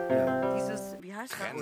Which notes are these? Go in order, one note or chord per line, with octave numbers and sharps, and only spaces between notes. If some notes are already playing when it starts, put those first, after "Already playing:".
Already playing: F3 G4
C3
C4
G3